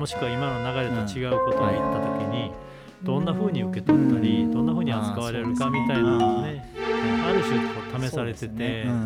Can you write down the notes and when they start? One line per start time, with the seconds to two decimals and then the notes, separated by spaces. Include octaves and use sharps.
0.12 B4 F5
1.32 C5
1.51 D3 A3 C#4 C5
3.01 F#3
3.89 A#3 D#4
5.45 B3
5.61 C#6
5.74 A#3
5.95 F4
6.20 F#5
6.73 A#3 G4 A4